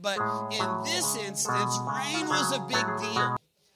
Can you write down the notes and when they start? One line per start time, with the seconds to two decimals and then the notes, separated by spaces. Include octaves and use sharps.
0.16 A2 G#3 G#4
0.59 A2 F#3
1.02 C#3 G#3
1.45 B2 G#3 A4
1.87 C#3 G#3
2.14 F4
2.22 F#4
2.30 C#3 F#3 G#4
2.73 A2 F#3 A4
2.88 G#4
3.02 G#4
3.16 B2 G#3 F#4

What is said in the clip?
But in this instance, rain was a big deal.